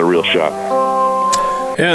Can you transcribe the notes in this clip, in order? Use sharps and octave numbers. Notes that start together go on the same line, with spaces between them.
G2
E5
G4
C4
C5
C5
F#3
A4
C4